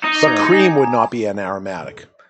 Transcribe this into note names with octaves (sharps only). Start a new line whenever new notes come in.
D#4 D#6
D6
G#6
A#5
G#5
G#5
A#5
G#5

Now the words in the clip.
so- But cream would not be an aromatic.